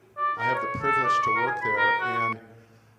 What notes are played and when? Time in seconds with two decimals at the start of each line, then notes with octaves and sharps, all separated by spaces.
0.17 D5
0.38 A#4
0.54 C#5
0.80 A4
1.04 D5
1.22 C#6
1.36 A#4
1.47 G#5
1.62 B5
1.77 A#4
2.01 F#4
2.14 C#6